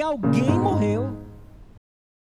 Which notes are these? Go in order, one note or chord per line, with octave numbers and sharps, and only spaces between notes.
A#2 C#3
G#2 B2
G#2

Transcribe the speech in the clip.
alguém morreu.